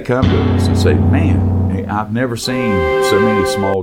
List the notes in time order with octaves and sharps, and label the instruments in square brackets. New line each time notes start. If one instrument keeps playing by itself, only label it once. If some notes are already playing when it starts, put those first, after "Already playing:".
[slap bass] F#2 B2 G#3
[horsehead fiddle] G4 C5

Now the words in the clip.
come to us and say, "Man, I've never seen so many small